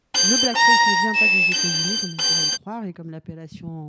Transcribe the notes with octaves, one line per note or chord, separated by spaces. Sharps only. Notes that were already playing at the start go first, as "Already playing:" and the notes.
G6
A#5
E7
G6
G6